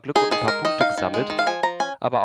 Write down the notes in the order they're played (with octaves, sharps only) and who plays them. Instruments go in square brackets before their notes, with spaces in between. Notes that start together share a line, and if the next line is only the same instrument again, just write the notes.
[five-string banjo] D#4 G#4
D#3 G#4
G#3 A#4
D#3 D#5
D#4 F5
D#3
G#3
D#3
F5
F3 G#5
F3 A#5
C#4 G#5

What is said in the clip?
Glück und ein paar Punkte gesammelt. Aber